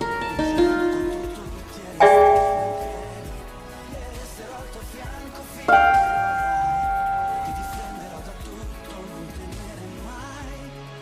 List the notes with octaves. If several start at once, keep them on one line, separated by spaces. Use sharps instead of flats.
A#4
A5
D#4
F4
G#4 D5 E5 G5 G#5
F5 G5